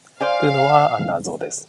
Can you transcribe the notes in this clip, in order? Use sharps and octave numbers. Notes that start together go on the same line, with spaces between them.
C5 D5 F5 G#5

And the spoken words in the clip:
というのは謎です。